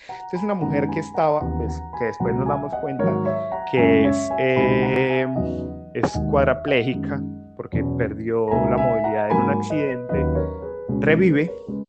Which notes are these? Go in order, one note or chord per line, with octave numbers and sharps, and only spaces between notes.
F#5 A#5
G#5 B5
F#2 D#3 G#3 B3 D#4 F#5 A#5
G#5 B5
F#5 A#5
D#2 C#3 E3 B3 F#5 A#5
F#5 A#5
G#5 B5
C#2 B2 F#3 F#5 A#5
E5 G#5
D#5 F#5
G#2 D#3 F#3 A#4 C#5
C#5 E5
F#5 A#5
F#2 C#3 G#3 C#4 E5 G#5
C#5 E5
E5 G#5
C#2 B2 A#3 D#4 G#5 B5
F#5 A#5
E5 G#5
E2 C#3 F#3 B3 D#4 D#5 F#5
G#5
E1 D#2 D#3 G#3 D#5 F#5
C#5 E5
D#5 F#5
F#2 D#3 G#3 D#4
E2 B2 F#3 C#4
A#5
C#2 B2 A#3 D#4 E5 G#5
E5 G#5
F#5 A#5
G#2 F#3 A#3 G#5 B5
B4 D#5
D#2 D#3 F#3 C#4 B4 D#5
A#4 C#5
G#4 B4
C#2 B2 G#3 C#4 G#4 B4
A#4
G#4 B4
A#4 C#5
C#3 G#3 G#4 B4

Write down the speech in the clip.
Entonces, una mujer que estaba, pues, que después nos damos cuenta que es es cuadraplégica porque perdió la movilidad en un accidente, revive,